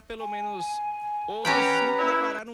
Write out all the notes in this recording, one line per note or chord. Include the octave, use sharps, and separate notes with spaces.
G#5
C#4 G4 B4 F#5 G5 A#5
E4 E6